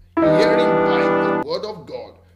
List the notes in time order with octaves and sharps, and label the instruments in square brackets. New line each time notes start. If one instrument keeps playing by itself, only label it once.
[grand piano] E4
[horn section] E3 G3 B3 D4 [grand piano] D#4